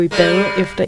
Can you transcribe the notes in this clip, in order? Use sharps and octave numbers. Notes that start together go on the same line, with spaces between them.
G3 G#3 A#3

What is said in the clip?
i bad efter